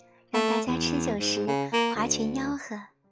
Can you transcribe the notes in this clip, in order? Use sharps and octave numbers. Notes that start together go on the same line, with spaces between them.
A3
E2
G#2
C#3
A#3
D2